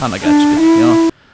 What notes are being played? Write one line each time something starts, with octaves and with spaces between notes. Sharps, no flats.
D4
E4